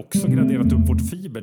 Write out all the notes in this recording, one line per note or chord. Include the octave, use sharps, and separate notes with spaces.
G3
C3
A3
A#3
E2 A3